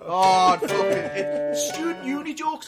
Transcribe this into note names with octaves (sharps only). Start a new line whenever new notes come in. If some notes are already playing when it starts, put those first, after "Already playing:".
A4
G3 A#3 G4 D5
D3
F#3 F#5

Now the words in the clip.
Oh, fucking it. student uni jokes.